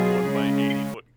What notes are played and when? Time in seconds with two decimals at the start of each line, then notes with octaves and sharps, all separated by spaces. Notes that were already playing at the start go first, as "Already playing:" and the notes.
Already playing: B2 F#3 F4 G#4
0.25 C#3 G#3 C#4